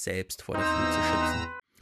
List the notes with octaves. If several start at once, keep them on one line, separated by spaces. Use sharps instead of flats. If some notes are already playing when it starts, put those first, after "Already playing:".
E2 C4 D#4 C5 A#5 E6
B4